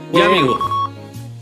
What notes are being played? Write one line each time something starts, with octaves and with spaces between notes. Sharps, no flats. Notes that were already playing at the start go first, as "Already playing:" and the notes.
C6
C6
C#6
C#6
C#6
C#6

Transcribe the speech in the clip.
Ya, amigo.